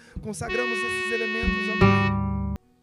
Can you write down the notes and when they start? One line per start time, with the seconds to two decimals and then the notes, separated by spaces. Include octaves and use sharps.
0.16 D#3
0.48 A3 F#4
1.43 F#3 G#3
1.81 D2 G#2 G3